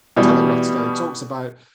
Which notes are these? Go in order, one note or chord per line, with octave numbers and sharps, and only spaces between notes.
B2 E3 G3